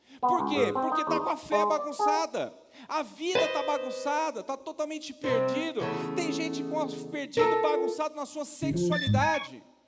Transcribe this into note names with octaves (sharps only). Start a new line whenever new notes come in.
B3
C#2
G#2
C4
D#4
E2
D#4
G#3
D5
G#4
B4 C5 D#5
C3 G3 C4
E2 C#3 A3
F4 A4 A#4
C#3
F3
A6
G#2
G#5
C#6